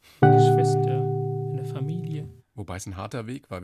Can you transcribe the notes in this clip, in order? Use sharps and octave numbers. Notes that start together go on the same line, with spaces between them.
A#2 D3 G4 F#5